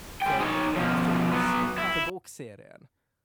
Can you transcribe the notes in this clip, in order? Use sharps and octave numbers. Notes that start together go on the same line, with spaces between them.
G#3 G5
D#4 C#5
B2 F3
F#3 B3
E4